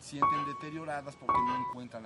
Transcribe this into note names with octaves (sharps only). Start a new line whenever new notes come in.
C#6
C#6
B5